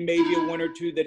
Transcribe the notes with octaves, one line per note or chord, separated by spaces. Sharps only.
E4
D#4
E4